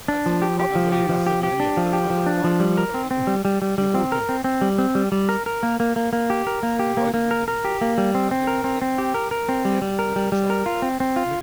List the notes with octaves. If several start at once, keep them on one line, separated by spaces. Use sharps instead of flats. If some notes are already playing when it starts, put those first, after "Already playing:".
D4
F3
G4
G4
F3
G4
F3
G4
G4
D4
F3
G4
F3
D4
F3
G3
A#4
C4
C4
G3
G3
G3
G3
C4
A#4
C4
C4
G3
C4
G3
G3
A#4
A#4
A#3
A#3
A#3
A#3
G4
A#4
A#3
G4
A#3
A#3
A#4
A#4
G4
A#3
G3
C4
C4
A#4
C4
C4
G4
A#4
A#4
C4
G3
G3
A#4
G3
G3
A#4
F4
C4
C4
F4